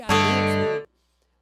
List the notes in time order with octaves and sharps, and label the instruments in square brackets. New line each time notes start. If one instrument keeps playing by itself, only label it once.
[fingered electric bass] G2 [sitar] D3 A3 [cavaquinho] A4 C#5 D#5